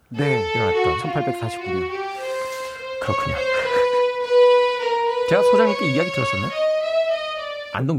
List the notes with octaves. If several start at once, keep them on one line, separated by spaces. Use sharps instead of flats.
A4
F#4
F4
F#4
G4
C5
C5
C#5
C5
B4
B4
A#4
B4
C#5
D#5
E5
D#5
D5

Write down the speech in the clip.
네. 일어났던 1849년. 그렇군요. 제가 소장님께 이야기 들었었나요? 안동